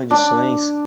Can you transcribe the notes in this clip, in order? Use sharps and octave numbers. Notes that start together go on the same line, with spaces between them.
D4